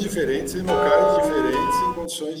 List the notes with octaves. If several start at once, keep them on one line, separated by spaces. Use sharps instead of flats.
F3 D4 G#4 F#5
D#4
B3 B5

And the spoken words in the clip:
diferentes em locais diferentes, em condições